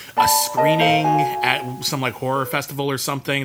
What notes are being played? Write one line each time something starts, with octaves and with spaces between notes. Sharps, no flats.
D5 A5 B5
A#4 D#5 A5
D#4 A4 C5 F5
F#4 G#5
B4